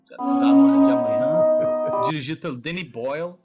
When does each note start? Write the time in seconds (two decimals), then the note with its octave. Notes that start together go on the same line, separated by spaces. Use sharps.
0.17 B3 C#4
0.48 D#4
0.77 D#4
1.05 D#5
1.34 D#4
1.64 D#5
1.93 G3